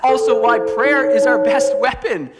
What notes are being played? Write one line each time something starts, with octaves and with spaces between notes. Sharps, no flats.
A4
C5
E4
A4
D#4
C#5
D#4
C#5
C5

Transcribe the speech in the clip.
also why prayer is our best weapon.